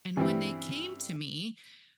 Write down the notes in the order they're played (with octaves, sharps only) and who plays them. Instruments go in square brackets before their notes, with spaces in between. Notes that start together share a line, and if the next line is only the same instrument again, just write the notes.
[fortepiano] G2 E3 G3 C4 E4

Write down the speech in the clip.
And when they came to me,